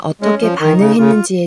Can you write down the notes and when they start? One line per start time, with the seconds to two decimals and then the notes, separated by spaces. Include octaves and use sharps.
0.21 G#3 C#4
0.41 F3
0.60 D#3 D#4
0.79 C#3
0.98 C#3 F4